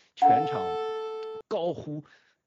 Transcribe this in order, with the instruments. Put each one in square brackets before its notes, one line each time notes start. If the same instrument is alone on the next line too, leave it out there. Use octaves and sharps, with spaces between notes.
[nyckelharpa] A4 [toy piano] F#5